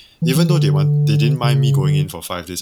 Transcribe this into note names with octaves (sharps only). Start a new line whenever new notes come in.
E3
E3
D3
C#3
D3